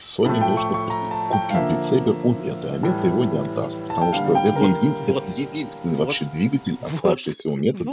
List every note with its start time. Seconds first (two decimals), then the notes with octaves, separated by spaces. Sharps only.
0.25 A2 F3 A3 A5
0.41 G5
0.57 C#6
0.74 C#6
0.90 A#5
1.11 A5
1.33 G5
1.50 F5
1.54 D3 F3 A#3 E5
2.83 A2 E3 G3
3.90 A5
4.01 G5
4.13 D3 G3 A#3 F5
4.35 G5
4.56 A#4